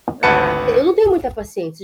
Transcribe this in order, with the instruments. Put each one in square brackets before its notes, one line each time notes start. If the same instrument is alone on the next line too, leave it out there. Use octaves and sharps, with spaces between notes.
[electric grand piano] G#1 D2 B4 F#5 A5 C#7